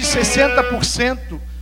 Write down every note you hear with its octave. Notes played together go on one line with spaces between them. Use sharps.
D4
C#4
G#3
B3